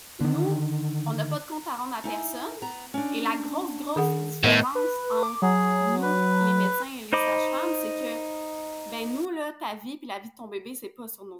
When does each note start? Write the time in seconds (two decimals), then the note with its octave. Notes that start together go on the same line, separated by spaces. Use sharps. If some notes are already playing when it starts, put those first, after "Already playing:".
0.21 D3 D#3
2.04 D#4 E4 G#5
2.62 B3 A#5
2.94 C#4 D4
3.96 D#3 G#4 F#5
4.44 A2 B3 D#4 A#4 B4 C#5 D#5
4.75 B4
5.23 D6
5.42 F#3 G#4
6.02 B4
7.13 D#4 C5 D#5 B5 D6